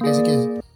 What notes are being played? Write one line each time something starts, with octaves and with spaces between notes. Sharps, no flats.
A#3 G#4 D5